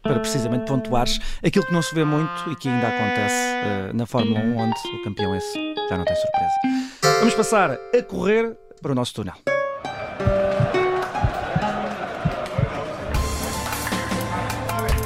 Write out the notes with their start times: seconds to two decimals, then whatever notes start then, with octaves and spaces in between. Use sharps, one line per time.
0.05 A3
1.56 C5
1.99 F3
2.66 B3
4.19 A#3
4.36 A#2
4.59 G4
4.72 A#5
4.85 F4
5.19 G#4
5.55 D#4
5.77 G#4
6.07 D#5
6.34 G5
6.64 C4
7.03 G4 A4 C5 F5
9.47 C#5
9.85 G5
10.20 G3
10.74 F#4
11.15 G#5
11.62 G#3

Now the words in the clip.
para precisamente pontuares aquilo que não se vê muito e que ainda acontece na Fórmula 1, onde o campeão esse já não tem surpresa. Vamos passar a correr para o nosso túnel.